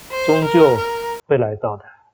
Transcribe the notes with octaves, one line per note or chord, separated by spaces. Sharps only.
C5
A#4
A#4